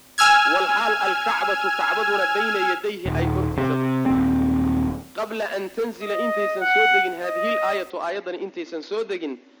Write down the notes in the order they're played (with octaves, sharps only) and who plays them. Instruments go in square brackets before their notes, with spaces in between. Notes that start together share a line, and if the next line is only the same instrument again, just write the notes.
[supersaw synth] G#5 E6 F6 G#6
[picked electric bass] D#1
C3
D#1 C4
[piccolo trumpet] D#5
F#5
D#5